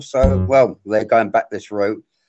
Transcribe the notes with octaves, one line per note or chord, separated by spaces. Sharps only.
F#2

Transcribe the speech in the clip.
So well, they're going back this route.